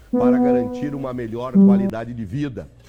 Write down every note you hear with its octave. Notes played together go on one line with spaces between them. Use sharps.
B3
G3